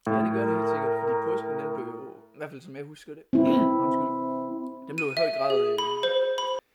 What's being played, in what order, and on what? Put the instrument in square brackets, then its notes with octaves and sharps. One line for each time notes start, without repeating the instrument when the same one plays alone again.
[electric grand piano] A2
[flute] A#4
[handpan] C4 E4
[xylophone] D#7
E5
G#4
B5
C5
B5